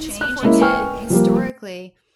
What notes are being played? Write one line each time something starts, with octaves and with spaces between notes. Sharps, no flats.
F#6
G#3 A#3 C#4 E4
B4 G5 G#5 C#6 F6
F3 G3 A#3